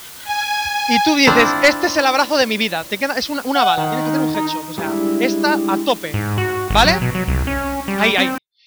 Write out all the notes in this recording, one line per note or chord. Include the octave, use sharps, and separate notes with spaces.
G#5
C4 D4 E4 F4 D5
F#5
D#3
D#4
G3 G#3 D4 E4 E5
G#2
F#4
G#1
F#3
B2
F#3
C2
C#4
G3
C4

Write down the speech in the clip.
y tú dices, este es el abrazo de mi vida, te queda, es una, una, bala, tienes que hacer un headshot, o sea, esta a tope, ¿vale? Ahí, ahí.